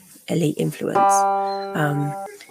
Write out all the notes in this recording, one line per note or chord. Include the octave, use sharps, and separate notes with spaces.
G3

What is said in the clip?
elite influence. Um,